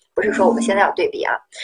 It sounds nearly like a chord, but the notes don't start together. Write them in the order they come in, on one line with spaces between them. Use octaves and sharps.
A3 D4 C#4 A#3 F4